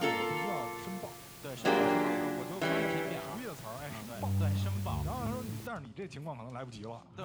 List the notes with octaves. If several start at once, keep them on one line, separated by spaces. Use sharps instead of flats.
A#3 F4 A4
F#3 A#3 D4 F4 G4 G#4
E3 G3 C#4
G2
D2
A2